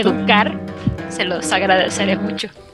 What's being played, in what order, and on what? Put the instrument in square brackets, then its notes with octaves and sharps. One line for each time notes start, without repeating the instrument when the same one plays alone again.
[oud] G2 [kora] D#3
[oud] F#2
F#2
[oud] F2 [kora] E3
[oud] F#2 [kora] D#3
[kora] E3
D#3
[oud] G2 [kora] E3
[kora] D#3
E3
D#3